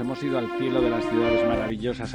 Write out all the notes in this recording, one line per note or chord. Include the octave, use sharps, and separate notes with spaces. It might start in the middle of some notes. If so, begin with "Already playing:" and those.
Already playing: F4
D#4
C4 D5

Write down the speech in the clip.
hemos ido al cielo de las ciudades maravillosas